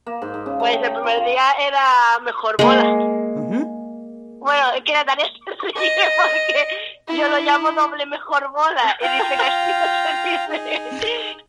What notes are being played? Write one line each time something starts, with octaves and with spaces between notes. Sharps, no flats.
A#3
G#2
G#2
C#3
A3
G5
A#5
F4
F4
G#3 A#3
D#5
E4
F4 F5 G5 A#5
D#4 G#4